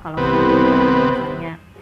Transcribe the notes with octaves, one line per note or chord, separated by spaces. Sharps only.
C2 C3 B3